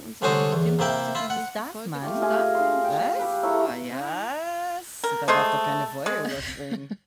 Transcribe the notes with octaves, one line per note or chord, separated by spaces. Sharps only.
C2 D3 C#4 F#4 C5 D#6
E2
C3 A#3 E4 G5
E4 F4
F#5
A3 F4 G4
F4 G#4 D#5
F5 C6
G5
G4 A4 B4
E4 A4 C#5 A#5
A#4
G#3 A3 C5 D#5
G#3